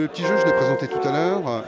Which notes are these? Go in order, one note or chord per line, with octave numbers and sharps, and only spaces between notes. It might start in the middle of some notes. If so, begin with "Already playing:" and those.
F3 F#3 C4 G4 A#4 C5
F#4 A4